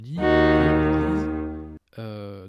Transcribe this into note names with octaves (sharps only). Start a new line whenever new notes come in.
D#2 D#3 D#4 F#4